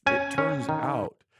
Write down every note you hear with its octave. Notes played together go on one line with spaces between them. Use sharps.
C#4 G#5
C#4
D#3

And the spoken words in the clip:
It turns out